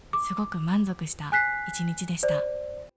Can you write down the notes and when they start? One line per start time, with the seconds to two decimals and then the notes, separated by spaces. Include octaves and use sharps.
0.13 D6
1.32 G#5 F#6 B6 C7
2.23 C5 D5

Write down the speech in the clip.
すごく満足した一日でした。